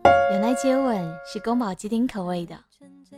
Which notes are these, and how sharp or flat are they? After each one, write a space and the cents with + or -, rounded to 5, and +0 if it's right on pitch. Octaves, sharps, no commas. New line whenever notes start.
C#5 +0 F5 +0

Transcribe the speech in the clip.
原来接吻是宫保鸡丁口味的。